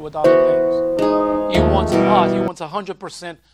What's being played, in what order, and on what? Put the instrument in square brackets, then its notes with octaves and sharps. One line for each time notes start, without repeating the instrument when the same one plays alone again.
[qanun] E3 B3 F#4 [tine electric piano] C5
[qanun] G#3 G#4 [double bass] D#4
[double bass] D#2 [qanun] F3 G#3 A3
[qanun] B2 E3 A#4 [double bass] G3